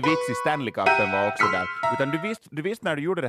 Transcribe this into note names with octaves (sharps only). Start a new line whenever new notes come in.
B4 C#6
G4 E5 F#5 A#5 G6 D#7
C6 E6 F6 B6 C#7
E5 A#5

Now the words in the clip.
vitsi, Stanley Cupen var också där, utan du visste, du visste när du gjorde det